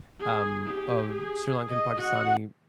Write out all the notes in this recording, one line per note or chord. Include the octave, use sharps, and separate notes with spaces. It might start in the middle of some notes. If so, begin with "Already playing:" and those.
G#4
G4
G#4
D#5
F#4 F#5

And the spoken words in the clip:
um, of Sri Lankan, Pakistani,